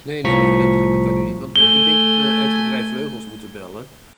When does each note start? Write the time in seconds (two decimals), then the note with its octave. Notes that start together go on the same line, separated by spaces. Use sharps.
0.24 C2 A2 F3 A#5 C#6 B6
1.56 A3 G#5 G7